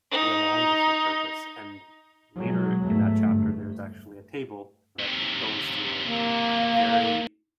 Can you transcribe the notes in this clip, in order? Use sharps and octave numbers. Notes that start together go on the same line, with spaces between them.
D#4
B2 F#3 G#3
E2 G#2 A3
G1
D#2 C3
A#3